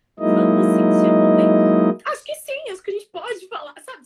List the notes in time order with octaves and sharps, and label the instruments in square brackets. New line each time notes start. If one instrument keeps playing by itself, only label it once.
[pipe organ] F#3 G#3 A#3 D#4 E4 D#5